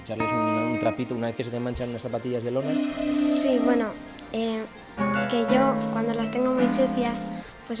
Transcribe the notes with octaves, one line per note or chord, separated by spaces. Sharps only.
D#4
C4 D4 D#5 E5
E2 C3 G#3 C#5 C#6
B4 C#5 E5 F5 A5 F#6
D#3 A3 C#4 B4
E5
F3 G#3 B3 C4 D4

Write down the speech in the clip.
echarles un, un trapito una vez que se te manchan unas zapatillas de lona. Sí, bueno, eh, es que yo cuando las tengo muy sucias, pues